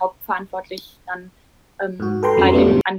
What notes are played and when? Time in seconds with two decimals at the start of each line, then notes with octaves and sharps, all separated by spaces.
2.00 G#2 F#4
2.23 A4 B4 G5 A#5 C6
2.37 F2 F#3 G#3 C#4 D4
2.52 G3 A3 B3 C#4 D4 F4
2.66 G#2 C3 D#3 A3